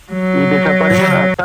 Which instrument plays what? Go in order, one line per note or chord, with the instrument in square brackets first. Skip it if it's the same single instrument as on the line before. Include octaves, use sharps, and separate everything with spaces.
[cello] F#3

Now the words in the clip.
y desapareció. Hasta